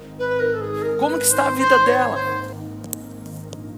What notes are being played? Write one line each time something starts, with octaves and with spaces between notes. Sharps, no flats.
B4
A#4
A4
G#4
A#4
B4
C5
C5
C#5
C5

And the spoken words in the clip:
Como que está a vida dela?